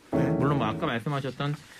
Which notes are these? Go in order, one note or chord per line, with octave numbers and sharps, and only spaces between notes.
E2 D#3 A3 C#4 E4